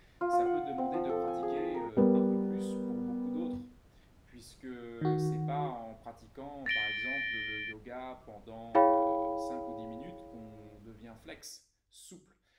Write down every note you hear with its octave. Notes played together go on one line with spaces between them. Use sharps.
F4
F4
F#5
C4
F3
A4
G#5
G#4
A5
A#4
G3 B3 A#4
D#3 F#4
A6 A#6 D7 G7
E4 G#4 C#5 F5 G5 B5